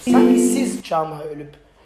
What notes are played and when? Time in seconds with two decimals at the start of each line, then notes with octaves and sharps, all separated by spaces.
0.07 B3
0.10 F4
0.12 G3
0.15 A4
0.18 C4